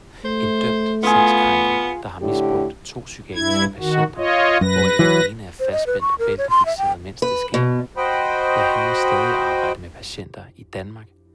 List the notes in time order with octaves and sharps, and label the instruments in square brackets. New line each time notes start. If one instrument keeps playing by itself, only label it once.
[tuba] A3 [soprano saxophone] C5
[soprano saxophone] B3 [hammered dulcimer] F4 G#4
[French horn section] A2 D3 G4
[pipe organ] G2 E4 G#6
D#3 F#4
F4 C#5 D#5
[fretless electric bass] F#2 [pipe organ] B4 A#6
[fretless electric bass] E3 F#3
[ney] C5
D#5
B4
C#6
A#4
C#5
C6
E5
G5
[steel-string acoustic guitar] B4
B2
[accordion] F#4 C5 D#5 G5 B5